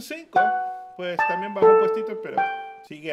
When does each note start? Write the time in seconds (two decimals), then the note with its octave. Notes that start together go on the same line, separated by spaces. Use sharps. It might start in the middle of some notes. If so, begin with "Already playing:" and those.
0.36 F#5
1.19 A5
1.62 A4
2.38 G5